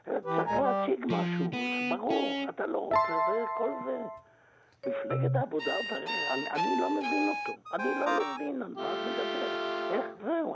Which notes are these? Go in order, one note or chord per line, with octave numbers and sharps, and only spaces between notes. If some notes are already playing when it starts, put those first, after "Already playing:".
E3 G4 B4
D2 A#2 G#3 G#5 A#5
G3 G4
F3
B3
C#4
E5 A5 C6
C#5
C3
A#5
A#5
A5
G#5
D#6
C5 G5 G#5
A#3 F4 C5 A#5 D6 D#6
G5 A#5 C#6 D6 E6
G#5
A3 F4 G4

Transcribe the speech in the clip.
צריך להציג משהו, ברור, אתה לא רוצה, זה כל זה. מפלגת העבודה, אני, אני לא מבין אותו. אני לא מבין על מה הוא מדבר. איך זהו?